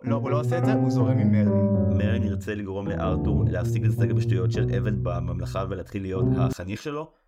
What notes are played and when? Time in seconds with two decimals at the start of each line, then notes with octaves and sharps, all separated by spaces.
0.07 A#2 A#3
0.25 B2 B3
0.51 B3
0.63 C3 C4
1.00 A2 A3
1.19 G#2 G#3
1.46 G2 G3
1.75 F#2 F#3
2.86 E2 E3
3.04 D2 D3
3.23 C#2 C#3
3.37 A2
3.42 A#2
3.61 A#2
3.79 A2
3.99 A#2
4.54 B1 B2
6.15 B2
6.22 C2 C3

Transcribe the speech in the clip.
לא, הוא לא עושה את זה, הוא זורם עם מרלין. מרלין ירצה לגרום לארתור להפסיק להתעסק בשטויות של אבן בממלכה ולהתחיל להיות החניך שלו,